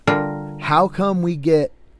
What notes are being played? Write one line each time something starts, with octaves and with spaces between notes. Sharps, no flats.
D3 G3 F4 A#4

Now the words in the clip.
how come we get?